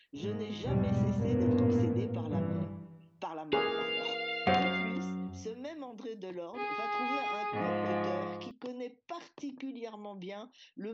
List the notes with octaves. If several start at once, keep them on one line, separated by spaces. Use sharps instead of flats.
G#2 G#3
B1 E2 G#2 B2 G3 G#3
A1 G2 A#2 A#3 B3
G2 E3
E3 A#3 G#4 F5
F#2 C5 F#5
G#4
G#2 F3